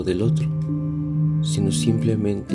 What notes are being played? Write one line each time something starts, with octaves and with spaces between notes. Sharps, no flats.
D#3
D4
D#3
A#3
F3